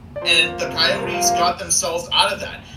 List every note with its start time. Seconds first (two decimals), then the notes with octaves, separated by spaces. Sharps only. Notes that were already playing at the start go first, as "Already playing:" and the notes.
0.16 D5
0.22 F2 C5
0.42 A#3
0.63 C3
0.83 G3 C5
1.03 F2
1.14 F5
1.24 A#3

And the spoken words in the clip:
and the Coyotes got themselves out of that.